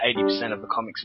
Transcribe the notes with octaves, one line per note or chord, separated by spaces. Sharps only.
G3 D4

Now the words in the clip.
80% of the comics